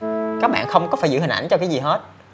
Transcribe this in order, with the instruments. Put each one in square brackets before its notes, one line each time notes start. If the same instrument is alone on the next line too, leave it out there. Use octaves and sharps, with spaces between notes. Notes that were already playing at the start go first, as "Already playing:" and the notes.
Already playing: [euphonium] A3 [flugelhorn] E4
[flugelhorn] G#4